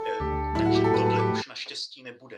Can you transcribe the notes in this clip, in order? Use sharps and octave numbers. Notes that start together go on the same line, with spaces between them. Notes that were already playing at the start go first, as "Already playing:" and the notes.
Already playing: A4
D2 D3 A3 G4
A2 F#3 A3 E4
F#4
G4
A4
A2 F#3 A3 B4
A4
G4